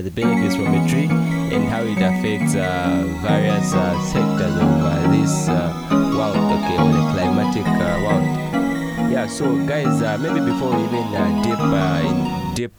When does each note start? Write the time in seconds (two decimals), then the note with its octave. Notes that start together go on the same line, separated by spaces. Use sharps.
0.21 F#3 A#3 C#4 C#7
0.37 B6
0.51 C#7
0.65 E3 G#3 B3
1.10 E3 A#3 C#4 C#7
1.31 B6
1.53 E3 G#3 B3 C#7
1.76 B6
1.97 F#3 B3 C#7
2.11 B6
2.26 B6
2.40 D#3 A#3 C#4 C#7
2.63 B6
2.84 F#3 C#4
3.28 D#3 F#3 B3 A#6
3.50 D#6
3.72 D#3 F#3 B3 C#6
3.94 B5
4.15 D#3 G#3 C#4 E6
4.37 F#6
4.59 D#3 F#3 A#3 C#4
4.81 E6
5.03 D#3 F#3 C#4
5.47 E3 B3
5.90 E3 G#3 C#4 D#6
6.12 C#6
6.34 E3 G#3 B3 A#5
6.49 A#5
6.63 G#5
6.78 D#3 A#3 C#4 C#6
6.92 D#6
7.21 F#3 B3 G#5
7.44 B5
7.65 E3 G#3 B3 A#6
7.88 B6
8.09 D#3 F#3 B3 B6
8.53 E3 A#3 C#4 B6
8.75 A#6
8.97 E3 A#3 C#4
9.41 D#3 F#3 C#4
9.84 D#3 A#3 C#4 E6
10.06 F#6
10.28 F#3 A#3 C#4 E6
10.50 A#5
10.72 E3 G#3 B3 G#5
10.94 A#5
11.15 E3 G#3 B3 G#5
11.38 B5
11.51 E6
11.59 D#3 A#3 C#4 D#6
11.81 C#6
12.03 F#3 B3
12.25 A#5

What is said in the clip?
the benefits from a tree and how it affects uh, various uh, sectors of uh, this uh, world okay or the climatic world. Yeah so guys maybe before we even dip in deep